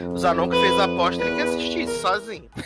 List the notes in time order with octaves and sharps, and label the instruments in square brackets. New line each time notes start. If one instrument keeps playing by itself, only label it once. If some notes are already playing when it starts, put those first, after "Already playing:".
Already playing: [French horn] F2
[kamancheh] B4
[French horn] E2 [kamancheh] B4
[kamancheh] A#4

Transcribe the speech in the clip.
O Zanon que fez a aposta, ele que assistisse sozinho.